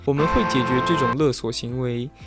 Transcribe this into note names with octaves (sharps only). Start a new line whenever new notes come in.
A2 F3 A3 C5